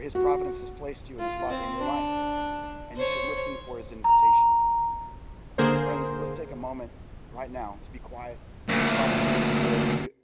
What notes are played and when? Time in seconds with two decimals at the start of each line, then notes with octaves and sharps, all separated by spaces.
0.15 F#4
1.19 F4
1.49 C4 C5
1.81 D4
2.96 C5 C#5
4.04 A#5
5.58 D3 A#3 G#4 A#4 C5
8.69 D2 A#2